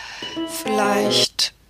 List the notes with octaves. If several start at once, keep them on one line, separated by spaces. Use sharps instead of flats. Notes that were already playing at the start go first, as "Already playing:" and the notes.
B5
E4
C4
G#3
B2